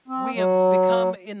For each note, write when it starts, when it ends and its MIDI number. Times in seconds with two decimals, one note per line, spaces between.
0.08 0.30 60
0.35 1.09 54